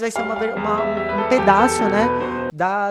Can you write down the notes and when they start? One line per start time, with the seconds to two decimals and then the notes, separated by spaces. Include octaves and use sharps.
0.16 G3 F5
0.36 F5
0.57 E2
0.78 E5
0.97 G3 E5
1.09 B4
1.18 A4
1.38 E2 G4
1.49 G4
1.59 A4
1.79 B2 A4
1.99 B4
2.20 B2 C5